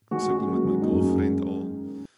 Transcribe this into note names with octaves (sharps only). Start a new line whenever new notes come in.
D#3 G#3 F#4
G#3 C#4
F#4
F#3 A#3
D#3 F#3 G#3
A#3 D#4
F#2
G#3 C#4